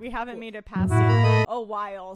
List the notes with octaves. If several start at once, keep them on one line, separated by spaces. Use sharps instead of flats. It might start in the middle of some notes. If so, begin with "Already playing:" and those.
F#2 F#3
A2 E4 F#4
A#3 A#5 B5
A3 D#5 B5